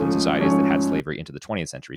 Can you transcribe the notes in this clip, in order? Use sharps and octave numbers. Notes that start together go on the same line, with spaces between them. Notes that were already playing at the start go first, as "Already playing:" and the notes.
Already playing: G#2 F3 A3 C#4
G#2 F3 A3 C#4